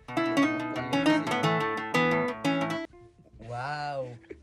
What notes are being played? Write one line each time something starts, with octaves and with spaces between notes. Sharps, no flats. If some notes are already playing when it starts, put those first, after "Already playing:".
B2
E4
B2
C#4
B2 D#4
B2
B2
E3 C#4
D#4
A2
A2 B3
E3 A3
A2
A2
E3 B3
A2
A2
E3 C#4
A2
E4